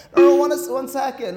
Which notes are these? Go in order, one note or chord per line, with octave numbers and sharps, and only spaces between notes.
F4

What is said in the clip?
No, no, one, one second.